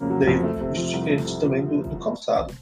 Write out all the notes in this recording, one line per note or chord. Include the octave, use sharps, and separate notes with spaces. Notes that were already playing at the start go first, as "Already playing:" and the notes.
Already playing: F2 C#3 F#3 A#3
F#3
F2
A3
C3
F3
C2
A3
C3
F3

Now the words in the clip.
daí, diferente também do, do, calçado.